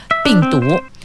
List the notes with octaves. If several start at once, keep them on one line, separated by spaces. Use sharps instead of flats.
E5
D4
C4
C5